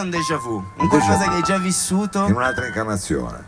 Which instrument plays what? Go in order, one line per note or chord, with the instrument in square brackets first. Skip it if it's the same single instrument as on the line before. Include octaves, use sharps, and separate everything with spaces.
[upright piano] C6
B5
A5
G5
A5
D6
E6
E6
G6
F#6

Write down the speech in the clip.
è un déjà vu, un Un qualcosa vu. che hai già vissuto. In un'altra incarnazione.